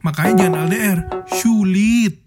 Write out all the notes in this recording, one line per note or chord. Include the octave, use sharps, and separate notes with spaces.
F#3 F#4
E3
F#3
F#3
F#3